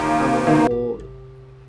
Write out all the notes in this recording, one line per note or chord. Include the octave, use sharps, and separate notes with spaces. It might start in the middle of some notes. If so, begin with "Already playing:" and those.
Already playing: D#2 D#3 A#3 F4
D#3 A#3